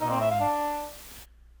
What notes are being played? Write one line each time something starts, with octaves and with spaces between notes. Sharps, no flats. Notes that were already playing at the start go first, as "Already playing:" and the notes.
D#4
C4
E5
F5
D4